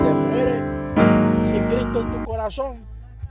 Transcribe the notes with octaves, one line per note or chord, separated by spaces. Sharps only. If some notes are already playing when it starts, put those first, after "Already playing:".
Already playing: D3 G3 C4 E4 G4
G#2 D#3 F#3 A#3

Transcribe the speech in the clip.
te mueres sin Cristo en tu corazón